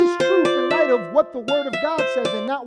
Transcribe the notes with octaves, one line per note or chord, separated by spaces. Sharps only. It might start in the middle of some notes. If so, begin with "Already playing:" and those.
Already playing: F4
C5
D5
E5
F5
E5
C5
D5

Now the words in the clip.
is truth in light of what the Word of God says and not